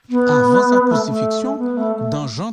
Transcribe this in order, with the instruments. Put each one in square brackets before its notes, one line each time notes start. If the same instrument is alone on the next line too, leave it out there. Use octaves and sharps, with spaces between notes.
[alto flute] B3
B3
A3
A3
A3
B3
A3
A3